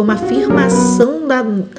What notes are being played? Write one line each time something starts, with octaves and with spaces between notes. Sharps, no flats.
F4
F#4
G#4
F#3 A#3 A#4
B3 B4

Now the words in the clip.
uma afirmação da